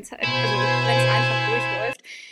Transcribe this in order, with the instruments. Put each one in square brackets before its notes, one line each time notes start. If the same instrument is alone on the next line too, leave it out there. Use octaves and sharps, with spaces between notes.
[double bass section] B2 [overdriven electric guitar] E4 [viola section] C5 G#5